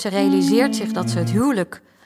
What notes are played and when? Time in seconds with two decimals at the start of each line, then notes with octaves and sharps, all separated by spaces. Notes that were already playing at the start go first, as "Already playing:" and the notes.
0.15 C#4
0.56 A3
0.98 A#2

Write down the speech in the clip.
Ze realiseert zich dat ze het huwelijk